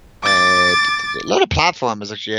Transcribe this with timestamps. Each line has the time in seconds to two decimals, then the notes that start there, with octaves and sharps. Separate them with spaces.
0.23 D6 A6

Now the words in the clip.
Uh, a lot of platformers actually.